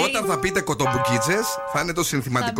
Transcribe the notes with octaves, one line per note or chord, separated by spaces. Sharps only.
G4 D6
C#5 G5 A5 C6 D#6 F#6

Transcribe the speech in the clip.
Όταν θα πείτε κοτομπουκίτσες, θα είναι το συνθηματικό